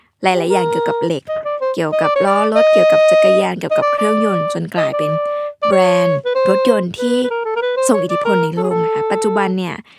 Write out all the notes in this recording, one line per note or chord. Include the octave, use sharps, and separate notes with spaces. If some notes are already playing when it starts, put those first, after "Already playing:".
G4
A#4
D#5
D5
C5
D#5
D5
C#5
D5
D#5
D#5
D5
D5
D#5
D5
D5
C#5
B4
C5
B4
B4
A#4
A4
A#4
B4
C5
C#5
D5
A#4
A4
G#4
A4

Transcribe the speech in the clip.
หลาย ๆ อย่างเกี่ยวกับเหล็กเกี่ยวกับล้อรถ เกี่ยวกับจักรยานเกี่ยวกับเครื่องยนต์จนกลายเป็นแบรนด์รถยนต์ที่ทรงอิทธิพลในโลกนะคะ ปัจจุบันเนี่ย